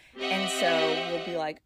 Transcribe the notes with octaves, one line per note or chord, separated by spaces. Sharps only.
C4 G4 D#5 E5 F#5 G5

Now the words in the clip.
And so we'll be like,